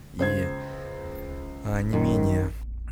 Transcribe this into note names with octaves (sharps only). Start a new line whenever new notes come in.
C#2 C5 G#6
F#2 D#3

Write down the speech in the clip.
И а, не менее